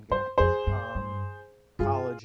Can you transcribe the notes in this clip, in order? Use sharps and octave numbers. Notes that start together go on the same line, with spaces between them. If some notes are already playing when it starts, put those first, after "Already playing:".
G2 C5
F2 G#4 C5
G2
G2
G2 F4 G#4